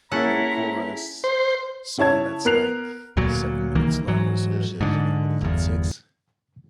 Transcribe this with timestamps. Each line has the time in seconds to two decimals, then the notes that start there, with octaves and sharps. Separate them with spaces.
0.12 A#3 C#4 E4 G#4 A4 C#5 F#5 A#5
1.24 C5
1.98 C#3 E4 C#5 A5 G#6
2.45 B3 A#4 F#6 C7 F7
3.17 D2 A#2 F#3
3.75 C2 D#3 E3 A#3
4.07 G#2 E3 F#3
4.81 G#2 D3
5.41 G1 E2